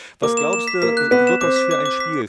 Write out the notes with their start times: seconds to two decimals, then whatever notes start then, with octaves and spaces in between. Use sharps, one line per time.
0.22 A#3 D6
0.37 E7
0.53 E7
0.68 B6
0.82 A#3 B6
0.97 F#6
1.11 B3 B6
1.27 E7
1.41 C4 D6
1.56 B6
1.71 D6
1.86 D6
2.00 B6